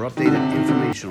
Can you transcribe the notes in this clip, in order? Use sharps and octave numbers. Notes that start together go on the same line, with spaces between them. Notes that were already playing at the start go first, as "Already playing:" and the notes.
D#3
D3
C3
D#3
D3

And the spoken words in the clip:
updated information